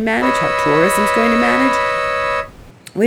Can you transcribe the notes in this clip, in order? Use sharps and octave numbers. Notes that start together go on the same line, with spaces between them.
B4 C#5 D#5 B5 E6